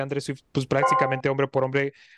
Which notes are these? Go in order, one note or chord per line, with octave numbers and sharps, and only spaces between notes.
C5 G5 C6